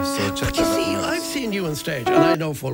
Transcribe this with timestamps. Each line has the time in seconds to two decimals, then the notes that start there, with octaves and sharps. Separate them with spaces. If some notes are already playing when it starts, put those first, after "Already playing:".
Already playing: C#4
0.57 E4
2.06 F#4
2.16 E4